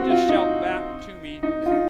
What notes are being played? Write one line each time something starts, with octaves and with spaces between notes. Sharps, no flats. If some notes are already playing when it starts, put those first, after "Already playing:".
Already playing: C4 F#4
F4
D#4
D#4
F4
D#4